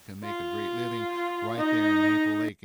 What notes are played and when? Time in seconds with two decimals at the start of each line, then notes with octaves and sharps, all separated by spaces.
0.24 F4
1.57 D#4